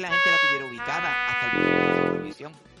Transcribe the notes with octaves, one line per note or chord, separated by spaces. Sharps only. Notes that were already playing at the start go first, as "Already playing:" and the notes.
C#5
B3
F1